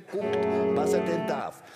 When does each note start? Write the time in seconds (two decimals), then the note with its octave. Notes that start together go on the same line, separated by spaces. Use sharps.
0.21 F#2 A#2 F#3 A3 G#4
0.94 A3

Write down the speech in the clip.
guckt, was er denn darf.